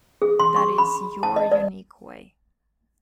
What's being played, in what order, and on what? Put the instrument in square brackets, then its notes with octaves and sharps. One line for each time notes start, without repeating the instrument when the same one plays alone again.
[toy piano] G#4
C6
C#6
B5
A5
D#5
D5